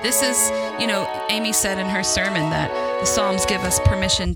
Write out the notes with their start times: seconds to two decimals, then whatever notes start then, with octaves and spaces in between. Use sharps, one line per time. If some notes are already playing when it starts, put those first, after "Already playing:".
Already playing: A3 E4 G#4 C#5
0.70 D#4 F#4 A4
1.66 D#4 F#4 A4
2.15 E5
2.64 B3 F#4 A4 C#5
3.62 D#4 A4